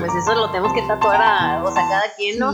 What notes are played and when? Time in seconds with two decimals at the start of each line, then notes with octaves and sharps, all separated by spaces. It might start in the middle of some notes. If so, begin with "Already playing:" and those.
Already playing: G2 D3 F3
0.08 A#5 D6
0.27 A5 C6
0.63 C2 C3 F3 A5 C6
1.01 A5 C6
1.14 G5 A#5
1.26 A5 C6
1.39 E2 E3
1.76 A5 C6